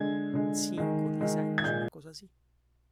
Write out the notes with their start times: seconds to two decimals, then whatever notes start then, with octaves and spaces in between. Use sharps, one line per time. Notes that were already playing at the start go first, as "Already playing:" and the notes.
Already playing: D3 G#3 G#6
0.34 D3 G#3
0.77 D#3 G#3
1.21 D#3 G#3
1.58 G#6
1.64 A#2 G#3 G6